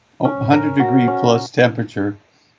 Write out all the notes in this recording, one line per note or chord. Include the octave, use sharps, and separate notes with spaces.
C#4
A#4
F#4
C#4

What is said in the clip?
100 degree plus temperature,